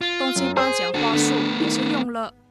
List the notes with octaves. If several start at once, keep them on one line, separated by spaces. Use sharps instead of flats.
F4
F#2
G#4 C5
D3 F#4 A4
D3 A3 B3
D#3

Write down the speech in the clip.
东京颁奖花束也是用了